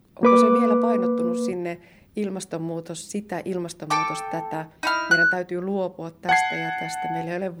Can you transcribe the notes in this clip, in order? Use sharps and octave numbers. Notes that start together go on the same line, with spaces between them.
A#3 B4 D6
A4 G5 D6
D#4 E4 F6
F#6
F#5 A5 G#6 C7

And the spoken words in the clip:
Onko se vielä painottunut sinne ilmastonmuutos sitä, ilmastonmuutos tätä? Meidän täytyy luopua tästä ja tästä. Meillä ei ole